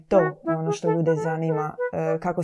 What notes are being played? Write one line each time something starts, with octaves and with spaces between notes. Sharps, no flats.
E4
F#4
E4
G#4
A4
B4
A4
B4
B4
A4
B4
D5